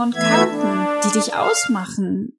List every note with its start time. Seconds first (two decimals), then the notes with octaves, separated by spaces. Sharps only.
0.15 E3 A3 B3 E5 G#6
0.49 D4
1.36 F5